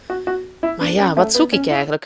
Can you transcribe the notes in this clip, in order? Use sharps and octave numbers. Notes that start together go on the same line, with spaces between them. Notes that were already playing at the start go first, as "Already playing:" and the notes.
F#4
F#4
E4
D4
C#4
A3
B3
C#4
E4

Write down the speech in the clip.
Maar ja, wat zoek ik eigenlijk?